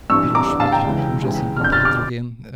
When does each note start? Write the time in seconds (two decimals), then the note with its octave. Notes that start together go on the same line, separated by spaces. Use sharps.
0.10 G2 E3 C#6 E6
0.35 A#5 D6
0.47 E2 D3
0.60 F5 A5
0.72 G5 A#5
0.85 C#2 C#3 E3
1.22 C#2 C#3 E3
1.56 F6
1.60 F2 D3 G6
1.72 F6 A6
1.85 D6 F6